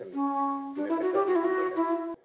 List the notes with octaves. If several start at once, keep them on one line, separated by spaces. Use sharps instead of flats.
C#4
D4
E4
F#4
G4
F#4
E4
F#4
E4